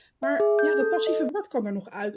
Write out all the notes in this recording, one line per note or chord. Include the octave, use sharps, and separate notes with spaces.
E5
G#4
G6
A4
D#5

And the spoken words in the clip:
maar ja, dat passieve woord kan er nog uit.